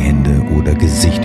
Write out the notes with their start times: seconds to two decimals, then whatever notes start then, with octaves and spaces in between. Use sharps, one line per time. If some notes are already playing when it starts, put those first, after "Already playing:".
Already playing: D3 F#3 A3
0.43 A2 G3 B3
0.89 D5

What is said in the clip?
Hände oder Gesicht